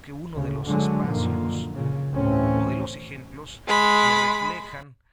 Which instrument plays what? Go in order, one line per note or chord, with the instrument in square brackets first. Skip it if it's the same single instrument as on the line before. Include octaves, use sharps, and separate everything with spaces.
[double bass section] D2 C#3
D3 F#3 G#3
F#2 A#2 D3 D#3 F3 A#3
A#2 C#3
D2 A2 E3 A3 C4 C#4
[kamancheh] G#3 B5